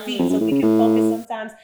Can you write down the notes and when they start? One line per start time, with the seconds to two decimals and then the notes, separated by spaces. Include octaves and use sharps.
0.18 F2
0.29 F#2
0.40 A2
0.51 C#3
0.62 A2